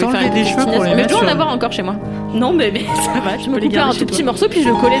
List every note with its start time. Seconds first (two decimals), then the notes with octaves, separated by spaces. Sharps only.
0.24 C3 F3 G#3 D4 G#5
0.45 G5
0.68 D#5
0.90 D5
1.12 C3 F3 G#3 D4
2.00 G#2 D#3 G#3 D#4
2.88 G#2 D#3 G#3 D#4 A#5
2.98 G#5
3.07 A#5
3.76 C3 F3 G#3
4.65 C3 F3 G#3 A#5
4.75 G#5
4.84 A#5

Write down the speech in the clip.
lui faire une des cheveux pour les Mais je dois en avoir encore chez moi. Non, mais, mais ça va, tu Je me coupais un tout toi. petit morceau, puis je le collais